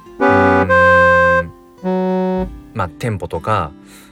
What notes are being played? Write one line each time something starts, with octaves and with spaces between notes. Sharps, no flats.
B3 C#4 G4 B4
C5
F#3